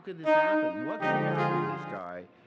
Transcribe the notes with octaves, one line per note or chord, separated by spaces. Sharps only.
D#4
D3 F3 G#3 D#4 G4
F4 G#4